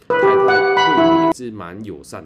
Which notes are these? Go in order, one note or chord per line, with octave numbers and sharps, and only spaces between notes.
B4
G4
F#5
B5
E4